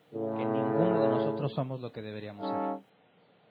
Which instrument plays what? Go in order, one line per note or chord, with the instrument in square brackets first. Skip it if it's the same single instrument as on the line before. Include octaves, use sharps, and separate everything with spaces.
[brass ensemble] A2 C#3
G3 C#4 D#4 A4 F5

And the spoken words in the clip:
que ninguno de nosotros somos lo que deberíamos ser.